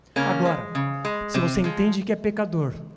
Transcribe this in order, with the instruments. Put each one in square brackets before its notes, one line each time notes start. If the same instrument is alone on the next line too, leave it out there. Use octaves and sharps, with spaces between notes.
[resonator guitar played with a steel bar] C#3 A#3 C#4
G#3
C#3
G#3
C3 C4
F3 G#3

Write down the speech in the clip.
Agora, se você entende que é pecador,